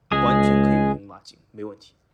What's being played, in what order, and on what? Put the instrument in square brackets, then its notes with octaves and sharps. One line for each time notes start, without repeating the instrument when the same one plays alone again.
[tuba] C#2 [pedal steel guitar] G#3 G#4 D#6